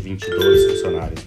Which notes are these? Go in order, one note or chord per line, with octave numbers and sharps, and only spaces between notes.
A4
F4
G4